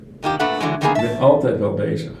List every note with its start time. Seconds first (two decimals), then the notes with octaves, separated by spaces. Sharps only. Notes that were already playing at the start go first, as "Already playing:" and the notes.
0.23 A#2 D#3 A#3 G4
0.39 A#2 A3 D4 B4 F#5
0.61 D3 E3 F#3 G#3
0.81 D3 D#3 F3 A#3 B3 G#4
0.95 E5 A5